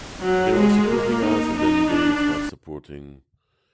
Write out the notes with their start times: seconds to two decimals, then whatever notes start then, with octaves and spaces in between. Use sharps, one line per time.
0.21 F#3
0.55 G#3
0.89 A#3
1.22 D#4
1.56 D#4
1.91 D4